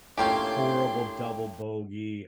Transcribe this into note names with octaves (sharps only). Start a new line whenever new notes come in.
A2 A#3 C#4 D4 F4 G4 G5 C6